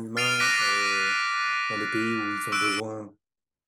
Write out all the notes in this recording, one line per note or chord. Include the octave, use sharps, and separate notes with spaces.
F6 A6 C7 D7 D#7 F7
D6 F#6 A#6 B6 D7 D#7
C#6 E6 F#6 D7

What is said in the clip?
humain euh, dans des pays où ils ont besoin,